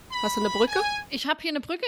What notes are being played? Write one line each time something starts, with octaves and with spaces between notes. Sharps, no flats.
B5
G#5